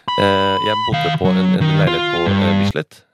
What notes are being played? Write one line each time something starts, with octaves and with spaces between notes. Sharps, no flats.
B5
D#3 F5
F#3
D#3
F4
G2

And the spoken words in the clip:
eh, Jeg bodde på en, en leilighet på eh, Bislett.